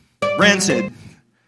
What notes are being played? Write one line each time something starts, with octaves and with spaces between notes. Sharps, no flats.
D5
F#3
C5